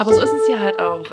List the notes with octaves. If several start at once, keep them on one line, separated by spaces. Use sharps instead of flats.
A4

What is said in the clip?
Aber so ist es ja halt auch.